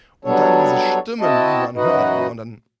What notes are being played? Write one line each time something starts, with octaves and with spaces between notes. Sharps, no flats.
F#3 G3 B3 D4 A4 C#5
C4 E4 F#4 D#5 A5
F#2 E3 D#4 F#4 B4 D#5